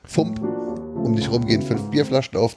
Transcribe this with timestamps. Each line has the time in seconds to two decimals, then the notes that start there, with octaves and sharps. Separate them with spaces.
0.15 A2
0.41 F3 A#3 D4 F#4
0.68 D#2
0.94 C#3 F3 A3
1.21 C#2
1.47 C#3 F#3 B3 E4
1.74 G#2
2.00 C4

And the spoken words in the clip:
Fump. Um dich rum gehen fünf Bierflaschen auf.